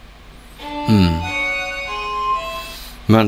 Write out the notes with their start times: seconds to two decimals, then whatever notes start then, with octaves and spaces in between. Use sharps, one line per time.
0.58 D4
1.21 C#5 F#5 D#6
1.87 G#4 C6
2.34 E5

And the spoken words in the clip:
Mm. Men